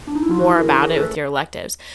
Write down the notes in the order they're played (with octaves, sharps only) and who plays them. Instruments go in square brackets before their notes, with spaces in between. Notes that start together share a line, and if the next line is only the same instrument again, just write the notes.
[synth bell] D4
D#4
E4
F4
[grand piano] E3 [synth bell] E4 F#4
[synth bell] G#4 A#4
[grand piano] C#4
[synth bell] G#4 A#4
[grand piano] A3 [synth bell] A4 B4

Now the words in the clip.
more about it with your electives.